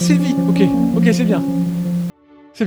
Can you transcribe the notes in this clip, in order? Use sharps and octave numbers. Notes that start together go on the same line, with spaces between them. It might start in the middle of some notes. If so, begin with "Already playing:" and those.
F3
C#4
F3
C#4
A#3
F3
F3
C#4
F3
F3
F3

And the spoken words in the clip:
Sylvie Ok, ok, c'est bien. C'est